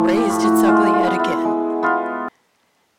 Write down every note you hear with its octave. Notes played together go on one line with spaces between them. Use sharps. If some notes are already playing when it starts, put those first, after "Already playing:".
Already playing: A2 F3
G4
A2
F#4
G#3 F4
F4
B3
E4
G#3
B3 F4